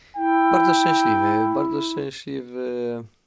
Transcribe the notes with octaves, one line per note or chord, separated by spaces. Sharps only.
E4 G5